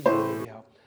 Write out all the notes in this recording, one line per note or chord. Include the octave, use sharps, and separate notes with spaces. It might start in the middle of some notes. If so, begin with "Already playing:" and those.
A2 E3 A3 C5